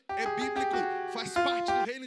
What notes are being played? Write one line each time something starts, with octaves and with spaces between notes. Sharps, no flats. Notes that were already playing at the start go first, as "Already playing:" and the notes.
G4
G#4
G#4
G4
F#4
F4
G4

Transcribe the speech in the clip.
é bíblico, faz parte do reino